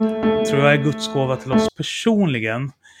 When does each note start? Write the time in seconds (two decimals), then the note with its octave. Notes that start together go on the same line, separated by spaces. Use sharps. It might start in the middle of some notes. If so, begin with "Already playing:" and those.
Already playing: A3
0.23 A3
1.52 A3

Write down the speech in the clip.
tror jag är Guds gåva till oss personligen.